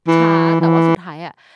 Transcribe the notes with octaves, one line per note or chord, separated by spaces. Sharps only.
E3
E3